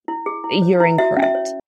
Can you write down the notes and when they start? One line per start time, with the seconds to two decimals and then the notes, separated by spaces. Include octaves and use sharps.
0.08 E4
0.26 G#4
0.44 E4
0.62 C#5
0.80 E4
0.98 F#4 E5
1.17 C#4
1.23 E5
1.35 C#5